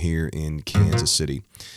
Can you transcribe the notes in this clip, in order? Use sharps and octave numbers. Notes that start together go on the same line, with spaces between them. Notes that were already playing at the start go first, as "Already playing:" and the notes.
G#2
A#2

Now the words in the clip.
here in Kansas City.